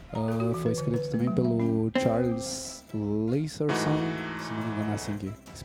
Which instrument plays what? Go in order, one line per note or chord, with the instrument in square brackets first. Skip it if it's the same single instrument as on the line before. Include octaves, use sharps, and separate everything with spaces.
[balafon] A#5
A4
F#4
E3
B4
D3
B4
A3
F#3
E5
C#4
[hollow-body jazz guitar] C4
[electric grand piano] G#2 E3 A3 D#4 F#4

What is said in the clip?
Uh, foi escrito também pelo Charles Laserson, se não me engano é assim que se